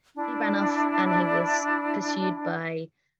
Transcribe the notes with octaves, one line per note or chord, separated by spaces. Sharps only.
D4 E4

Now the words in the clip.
he ran off and he was pursued by